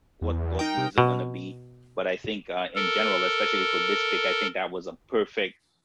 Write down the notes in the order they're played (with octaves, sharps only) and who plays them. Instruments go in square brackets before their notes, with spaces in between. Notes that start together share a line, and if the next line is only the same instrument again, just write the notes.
[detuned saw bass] E2
[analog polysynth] D#4 A#4 G5
[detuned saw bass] C3
[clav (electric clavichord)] B2
[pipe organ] A4 A#4